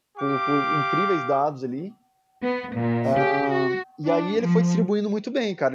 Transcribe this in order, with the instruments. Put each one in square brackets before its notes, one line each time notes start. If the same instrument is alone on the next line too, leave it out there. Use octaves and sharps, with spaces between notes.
[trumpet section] G4 F5 D6
[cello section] B3
A#2
G4
F#4
D4
F3